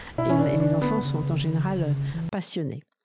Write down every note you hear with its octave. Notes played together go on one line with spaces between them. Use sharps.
B2 E4
C#4
D4
C#3
D4
D3
B3
C#3
C#3
D3
C#3
D3
D3
C#3
E3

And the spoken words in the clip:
et les enfants sont en général euh, passionnés.